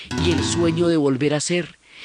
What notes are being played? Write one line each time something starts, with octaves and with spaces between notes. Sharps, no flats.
B2
F2
A#2
C3
A2